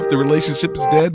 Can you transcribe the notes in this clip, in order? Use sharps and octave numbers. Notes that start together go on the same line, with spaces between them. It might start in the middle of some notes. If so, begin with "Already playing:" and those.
Already playing: D#4 G4 A#4
A4 C5 G5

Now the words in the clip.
if the relationship is dead,